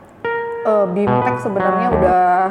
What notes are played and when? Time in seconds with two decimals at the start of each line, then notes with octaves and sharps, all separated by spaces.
0.25 A#4
1.07 B2
1.22 B4
1.60 F#3
1.92 D#2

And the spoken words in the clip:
Eh, BIMTEK sebenarnya udah